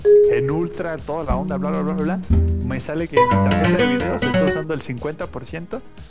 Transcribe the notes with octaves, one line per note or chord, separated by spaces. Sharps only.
G#4
F#3
E2 G3
B4
G2
F2
F3
B3
F2
B3
F#3
F#4